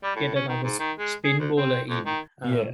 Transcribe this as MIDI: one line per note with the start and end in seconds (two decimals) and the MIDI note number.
0.03 0.12 55
0.16 0.31 45
0.35 0.45 61
0.48 0.62 51
0.63 0.77 44
0.79 0.92 51
0.99 1.14 56
1.24 1.34 68
1.39 1.51 38
1.57 1.81 60
1.89 2.00 41
2.06 2.19 51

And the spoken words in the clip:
get another spin bowler in um, Yeah.